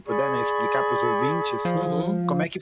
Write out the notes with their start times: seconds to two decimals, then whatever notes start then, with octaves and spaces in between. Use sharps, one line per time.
0.07 G#4 D5 B5 C#6
1.65 F3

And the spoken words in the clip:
puder, né, explicar para os ouvintes uhum. como é que